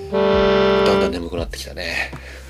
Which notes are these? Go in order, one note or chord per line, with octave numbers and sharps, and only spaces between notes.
G3 A3